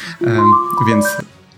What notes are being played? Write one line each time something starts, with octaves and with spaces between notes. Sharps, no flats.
F4
C6
D6
B5
D5
G6